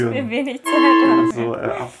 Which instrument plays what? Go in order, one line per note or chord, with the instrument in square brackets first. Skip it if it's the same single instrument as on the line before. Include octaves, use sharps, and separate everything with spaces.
[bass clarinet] E4 [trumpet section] A4 C#5 C6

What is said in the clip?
Dass wir wenig Zeit haben. So, äh,